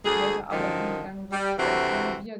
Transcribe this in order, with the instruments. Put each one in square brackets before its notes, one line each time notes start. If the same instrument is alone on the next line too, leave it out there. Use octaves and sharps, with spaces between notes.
[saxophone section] D2 G#4
F#2 D3 D#3 F3
G3
D2 C3 E3 C4 F#4